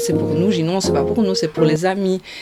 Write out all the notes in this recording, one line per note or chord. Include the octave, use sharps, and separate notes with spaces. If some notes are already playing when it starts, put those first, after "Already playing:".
Already playing: A#4
G#2 F3 A#3
F2 E3 G#3 C4 F4 G#4
G#4
A#4
E3 A#3 A#4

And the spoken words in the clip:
C'est pour nous dis non, c'est pas pour nous, c'est pour les amis.